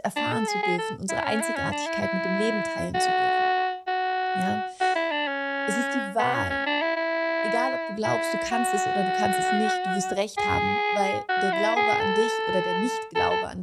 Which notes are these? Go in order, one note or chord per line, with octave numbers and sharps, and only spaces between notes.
D4
A4
G#4
G#4
A4
E4
C#4
E4
C#4
D4
E4
E4
F#4
F#4
F#4
E4
D4
C#4
B3
C#4
C#4
D4
E4
E4
E4
F#4
G#4
F#4
E4
G#4
A4
A4
A4